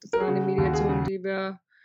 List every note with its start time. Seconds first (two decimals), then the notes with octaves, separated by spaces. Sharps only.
0.13 A#4
0.20 G#4
0.28 C#3 F#4
0.58 D#2
0.65 F#4
0.73 G#4
0.89 C#3